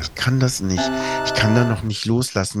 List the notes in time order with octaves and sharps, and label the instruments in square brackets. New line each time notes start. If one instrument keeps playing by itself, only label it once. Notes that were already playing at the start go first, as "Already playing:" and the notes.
[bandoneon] C3 A5 F#6 [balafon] C4 E5
[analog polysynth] D#4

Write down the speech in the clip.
Ich kann das nicht. Ich kann da noch nicht loslassen.